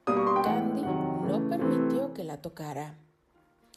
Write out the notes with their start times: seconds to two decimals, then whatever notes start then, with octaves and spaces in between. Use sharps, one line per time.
0.07 B2 G3 A#3 D#6
0.17 C#6
0.27 C6
0.36 G5
0.45 A2 E3 G#3 F#5
0.83 F2 C3 D#3 F#3 F#5
1.22 C#3 E3 A3
1.59 C3 E3 A3 C4